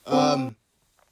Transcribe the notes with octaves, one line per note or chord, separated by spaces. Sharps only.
C4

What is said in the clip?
Um,